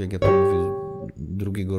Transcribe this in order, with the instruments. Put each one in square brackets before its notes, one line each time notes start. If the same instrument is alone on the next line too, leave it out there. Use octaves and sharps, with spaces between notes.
[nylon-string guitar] G4 C#5